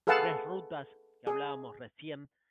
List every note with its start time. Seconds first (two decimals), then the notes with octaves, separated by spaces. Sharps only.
0.07 G#4 A4 B4 F5 F#5 A5
1.27 G#4